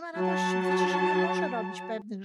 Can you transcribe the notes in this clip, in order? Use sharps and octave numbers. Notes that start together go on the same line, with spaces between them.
F#3 A5